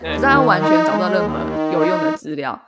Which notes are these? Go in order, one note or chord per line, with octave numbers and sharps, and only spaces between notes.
D#2
D#3
D#4
G#3
D#2
D#3
D#4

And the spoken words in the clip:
可是他完全找不到任何有用的资料。